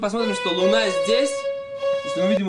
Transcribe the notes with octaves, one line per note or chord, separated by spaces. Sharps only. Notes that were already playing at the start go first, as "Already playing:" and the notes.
B4
C#5
C#5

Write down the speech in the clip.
посмотрим, что Луна здесь, если мы видим